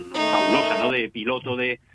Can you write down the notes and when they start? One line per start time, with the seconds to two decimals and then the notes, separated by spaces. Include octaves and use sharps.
0.13 D#2 D#3 A3 C#4 D#4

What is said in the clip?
fabulosa, ¿no? De piloto de,